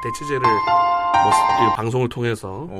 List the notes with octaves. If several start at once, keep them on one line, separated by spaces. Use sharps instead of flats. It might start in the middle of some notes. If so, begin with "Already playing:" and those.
Already playing: C6
A5 C6
F5 A5
G5 A#5
A5 C6
G5 A#5